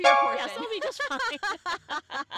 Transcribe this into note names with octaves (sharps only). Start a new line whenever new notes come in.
C#5 F5 G#5 C#6 D6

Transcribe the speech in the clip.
your portion. yes, I'll be just fine.